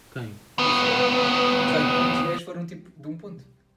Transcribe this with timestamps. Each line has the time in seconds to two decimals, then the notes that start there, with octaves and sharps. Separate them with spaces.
0.58 D#2 B3